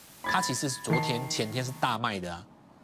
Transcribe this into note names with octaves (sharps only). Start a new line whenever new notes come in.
B5 G#6 A6
D#3 A5 C7